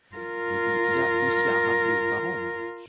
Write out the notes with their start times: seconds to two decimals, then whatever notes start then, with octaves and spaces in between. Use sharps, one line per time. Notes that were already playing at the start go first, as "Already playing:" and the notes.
0.16 F4 A#4